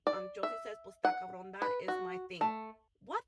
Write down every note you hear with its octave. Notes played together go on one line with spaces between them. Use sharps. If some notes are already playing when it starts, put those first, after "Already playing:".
D5
E5
F#5
B4
F#4
A3